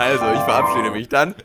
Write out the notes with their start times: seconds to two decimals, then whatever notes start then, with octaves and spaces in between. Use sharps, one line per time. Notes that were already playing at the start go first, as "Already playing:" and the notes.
Already playing: D5 C6
0.21 G5
0.35 F5
0.49 A#5
0.61 C6
0.75 C6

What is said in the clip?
Also, ich verabschiede mich dann.